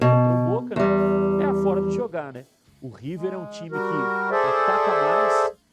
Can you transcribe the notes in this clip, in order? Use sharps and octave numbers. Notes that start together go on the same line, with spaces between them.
B2
E2 G3
G#3
G3 F#4 A#4
G#4 A4 C5 D5 E5